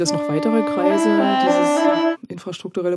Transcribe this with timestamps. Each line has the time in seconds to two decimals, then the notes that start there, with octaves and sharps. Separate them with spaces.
0.04 D4
0.83 D4
0.90 E4
1.19 C4
1.47 D4
1.76 E4
1.85 D4
1.92 E4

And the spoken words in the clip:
das noch weitere Kreise, dieses infrastrukturelle